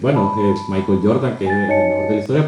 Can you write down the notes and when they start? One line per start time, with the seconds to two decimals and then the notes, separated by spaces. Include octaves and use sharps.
0.15 A5 B5
1.46 G#5 A6
1.68 D#4 C#5 D#5 A5 C#7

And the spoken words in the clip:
bueno, eh, Michael Jordan, que es el mejor de la historia,